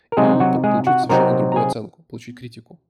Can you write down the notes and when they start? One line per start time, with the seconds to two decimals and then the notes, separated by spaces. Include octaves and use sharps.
0.12 A#4
0.17 C3 F#3 G#3 C4 D#4 G#4
0.40 F#3 F#4
0.64 G#3 G#4
0.87 F#4 F#5
1.09 C3 F#3 C4 D#4 A#4 A#5
1.52 A#5
1.56 G#4 G#5